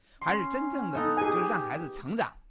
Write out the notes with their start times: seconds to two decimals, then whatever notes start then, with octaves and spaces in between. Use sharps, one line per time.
0.21 C#4 C6
0.95 B3 D#4 A4
1.17 G4 G#4 G#5